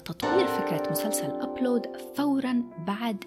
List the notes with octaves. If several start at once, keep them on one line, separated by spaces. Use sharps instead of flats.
C4 D4 G4 A4 A#4 F#5